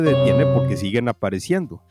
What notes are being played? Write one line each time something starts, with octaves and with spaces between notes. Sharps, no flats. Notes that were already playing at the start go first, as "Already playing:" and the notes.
F#2 C3 C#5